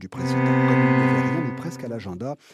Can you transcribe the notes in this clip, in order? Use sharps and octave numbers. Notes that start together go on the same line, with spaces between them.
C3 B3